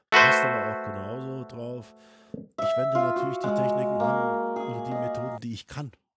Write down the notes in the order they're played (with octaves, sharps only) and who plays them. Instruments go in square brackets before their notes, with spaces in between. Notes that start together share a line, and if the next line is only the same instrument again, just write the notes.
[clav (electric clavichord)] A3 F#4 B4 C5
[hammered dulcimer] E5
F4
F#4
G#3
A#3
G#4
D#5